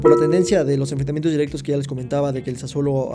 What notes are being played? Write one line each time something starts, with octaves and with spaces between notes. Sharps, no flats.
F4 A#4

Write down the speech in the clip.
por la tendencia de los enfrentamientos directos que ya les comentaba, de que el Sassuolo